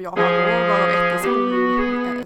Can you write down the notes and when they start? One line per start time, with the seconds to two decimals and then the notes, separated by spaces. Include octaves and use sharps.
0.16 F3 G#4
0.44 G#4
1.24 B3 G4
1.51 F#4
1.78 G#4
1.95 G#4